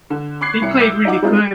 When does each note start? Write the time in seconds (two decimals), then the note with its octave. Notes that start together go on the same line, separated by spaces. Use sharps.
0.10 D3
0.41 B5 C#6 D6 F#6 G#6 C7
0.62 C2 C#7
0.80 D6 E6 G6
1.05 D#4 F4 F#5 D6
1.22 G3 G#3 C4 D#4 F4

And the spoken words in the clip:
they played really good.